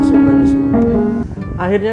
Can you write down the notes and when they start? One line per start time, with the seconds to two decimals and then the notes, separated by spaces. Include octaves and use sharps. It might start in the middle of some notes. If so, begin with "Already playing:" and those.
Already playing: C#4 D#4
0.14 C#4
0.73 A#3
0.94 G#3